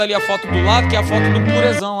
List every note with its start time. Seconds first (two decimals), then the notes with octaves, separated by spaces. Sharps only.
0.16 A4
0.47 F2 F3
1.08 G#2 D#3
1.42 A3 D4